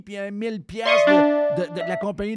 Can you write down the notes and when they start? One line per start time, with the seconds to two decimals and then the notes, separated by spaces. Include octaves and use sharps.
0.86 D5 E5 C6 C#6 D#6
1.07 D4
1.81 E5